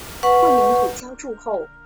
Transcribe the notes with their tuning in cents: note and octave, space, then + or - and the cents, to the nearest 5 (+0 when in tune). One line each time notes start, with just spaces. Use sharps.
B4 +0 F#5 -10 C#6 +0